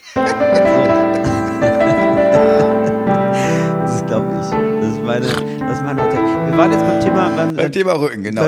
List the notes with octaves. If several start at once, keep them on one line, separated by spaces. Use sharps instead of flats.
A2 C4 C5
D4 D5
G3
E4 E5
A2 E4 E5
C4
A2 D4 D5
E4 E5
G3 E4 E5
D4 D5
A2 A3 A4
C4
C3 G3 G4
E3
C3
G3
D3 A3 A4
A3
D3
C4
A2 A3 A4
E4
E3
E4
A2 D4
C4